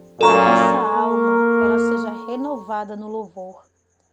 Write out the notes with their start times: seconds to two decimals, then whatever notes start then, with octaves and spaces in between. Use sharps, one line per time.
0.21 F#2 A#2 A4 A#5 C#6
0.92 A#3 A#4